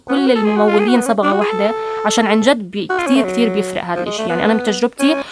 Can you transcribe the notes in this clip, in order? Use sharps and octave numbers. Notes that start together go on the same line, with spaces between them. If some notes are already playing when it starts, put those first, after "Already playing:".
B3
F#4
B4
A4
G#4
F#4
F4
G#4
F#4
B3
C#4
D4
F#4
G#4
A4
F#4
F4
C#4
A3
F#3
F3
G#3
A3
B3
C#4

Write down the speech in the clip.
كل الممولين صبغة واحدة عشان عن جد كثير كثير بيفرق هذا الشيء يعني أنا من تجربتي